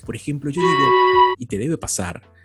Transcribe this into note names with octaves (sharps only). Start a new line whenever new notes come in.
F#4 B5